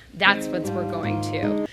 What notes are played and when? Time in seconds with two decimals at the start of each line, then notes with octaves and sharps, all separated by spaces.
0.25 D#3 G#3 C4 D#4
0.64 G#2 G3 D4 F4
1.03 G#2 D#3 A#3 F4
1.42 D3 G#3 D#4